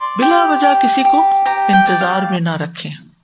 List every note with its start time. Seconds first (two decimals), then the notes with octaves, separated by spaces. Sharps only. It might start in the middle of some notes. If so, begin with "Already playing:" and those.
Already playing: D5 C6
0.22 G4
0.63 G4
1.05 G4
1.46 G4 A#5
1.73 G5
1.87 D5
2.01 F5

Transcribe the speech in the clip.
بلا وجہ کسی کو انتظار میں نہ رکھے